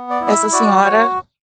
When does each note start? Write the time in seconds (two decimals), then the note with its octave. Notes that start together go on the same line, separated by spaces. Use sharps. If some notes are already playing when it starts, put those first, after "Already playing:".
Already playing: B3
0.10 D5
0.21 E4
0.27 D5
0.32 E5
0.53 F#4 D5
0.84 F#4 C#5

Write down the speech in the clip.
Essa senhora